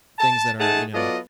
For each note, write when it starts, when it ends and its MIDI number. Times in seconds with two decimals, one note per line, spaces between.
0.19 0.50 81
0.59 0.82 57
0.59 0.82 63
0.59 0.82 68
0.59 0.82 78
0.59 0.82 81
0.94 1.18 54
0.94 1.18 59
0.94 1.18 65
0.94 1.18 69
0.94 1.18 74
0.94 1.18 75